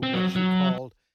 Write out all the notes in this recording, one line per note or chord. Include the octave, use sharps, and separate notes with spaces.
C4
F#3
F#3